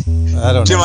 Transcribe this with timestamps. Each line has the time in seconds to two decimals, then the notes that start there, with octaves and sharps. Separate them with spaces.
0.06 E2
0.43 F#2